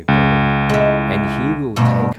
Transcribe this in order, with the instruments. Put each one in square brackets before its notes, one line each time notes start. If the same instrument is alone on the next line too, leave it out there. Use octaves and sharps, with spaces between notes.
[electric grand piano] C#2
[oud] G#3 E4
D2 G2 B2